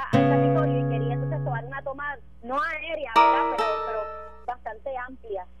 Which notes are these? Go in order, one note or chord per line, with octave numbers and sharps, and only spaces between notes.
C#3 B3
E4 A#4 D5 D#6
A4 D#5